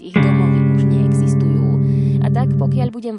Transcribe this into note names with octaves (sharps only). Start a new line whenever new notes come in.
G2 C#3 F3 G3 G#3